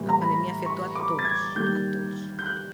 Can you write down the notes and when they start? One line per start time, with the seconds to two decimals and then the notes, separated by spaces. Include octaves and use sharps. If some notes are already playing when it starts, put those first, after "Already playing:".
Already playing: A2 E3 G3 A#3
0.09 A#5
0.21 B5
0.66 C#6
0.95 D6
1.19 A6
1.25 G#6
1.55 D#3 G3 A#3 G6
2.39 G6
2.46 F#6